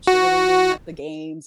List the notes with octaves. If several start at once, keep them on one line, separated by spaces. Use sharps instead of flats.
F#4